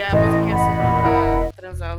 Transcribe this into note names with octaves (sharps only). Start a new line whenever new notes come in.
A1 A2 D#5
D#5 F#5 B5
A#2
E4 A#4
E1